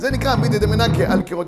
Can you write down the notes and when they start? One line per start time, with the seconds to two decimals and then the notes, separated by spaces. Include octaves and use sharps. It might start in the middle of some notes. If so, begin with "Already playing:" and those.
0.11 A1
0.37 B2 D3 A#3 B3
0.60 C#2 G#2 D#3
0.86 F2 B2 D#3 E3
1.06 F#1 G3 A#3 C4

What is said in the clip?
זה נקרא מידי דמנקה על קירות...